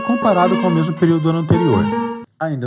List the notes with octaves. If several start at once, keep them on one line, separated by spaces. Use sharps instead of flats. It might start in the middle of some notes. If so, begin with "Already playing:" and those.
Already playing: C#5
A3
A#3
C5
A3 A#4
G#3
A#3